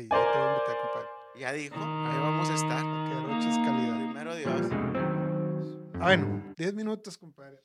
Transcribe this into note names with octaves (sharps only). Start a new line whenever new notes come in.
A#4 C5 D5 G#5
D#3
A#3 D#4
A#2 E3 F3 G3
C2 F2 B2 D3 G#3 A3
D#3 F#3 C4
F2
G#2 D3 G3